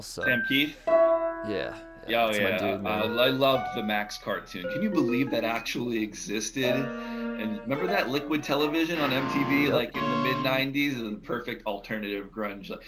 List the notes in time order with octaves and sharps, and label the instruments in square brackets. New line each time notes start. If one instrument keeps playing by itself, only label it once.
[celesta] G6
[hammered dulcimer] E4 F#4 [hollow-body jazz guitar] E5
[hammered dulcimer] A#4
[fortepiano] F#5 D6
[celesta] E6
C5
F4
A#4
D#4
D#7
[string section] A#3 [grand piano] B4 D#5 [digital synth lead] D5
[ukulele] A4 A#4 C5
E4 D5 F5
D4 C#5
F#4
C#4 E4 D5 A#5
[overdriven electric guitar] F2 A#2
[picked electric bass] D3 A3 [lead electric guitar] B3 C5 [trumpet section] F4 C#5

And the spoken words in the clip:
So Sam Kieth. Yeah. Yeah, oh, yeah. Dude, uh, I loved the Maxx cartoon. Can you believe that actually existed? And remember that Liquid Television on MTV, yep. like in the mid '90s, and the perfect alternative grunge.